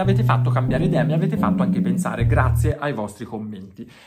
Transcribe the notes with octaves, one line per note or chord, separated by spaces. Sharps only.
B2
D#3 F3 A#3 C4
F3 F#3 G#3 C#4
D#2 A#2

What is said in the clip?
avete fatto cambiare idea, mi avete fatto anche pensare grazie ai vostri commenti.